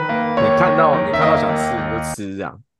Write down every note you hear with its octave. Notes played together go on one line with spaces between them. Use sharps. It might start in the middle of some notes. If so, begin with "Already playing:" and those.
Already playing: D#3 B4
A#3
D#2 C#5
D#2
D#3
E5
A#3 D#5
D#2
D#2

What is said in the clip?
你看到你看到想吃你就吃这样，